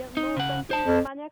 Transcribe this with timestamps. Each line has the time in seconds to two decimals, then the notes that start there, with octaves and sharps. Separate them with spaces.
0.17 D#4
0.36 C#3 F#5
0.71 C5 A5
0.85 F2